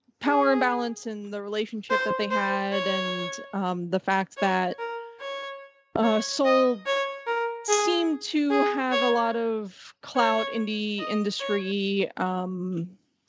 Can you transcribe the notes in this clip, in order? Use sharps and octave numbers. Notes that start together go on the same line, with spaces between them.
G#4
C5
C5
C#5
C#5
A#4
C#5
C#5
D#5
C#5
A#4
G#4
G#4
C#5
C#5
D#5
C#5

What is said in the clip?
power imbalance and the relationship that they had, and um, the fact that uh, Soule seemed to have a lot of clout in the industry um,